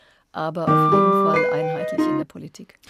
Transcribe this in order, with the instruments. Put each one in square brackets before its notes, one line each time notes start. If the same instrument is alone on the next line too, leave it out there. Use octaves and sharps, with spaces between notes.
[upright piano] D#3 [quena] D6
[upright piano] G3
B4 C7
[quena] G5
D#5
[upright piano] D#4 [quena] F4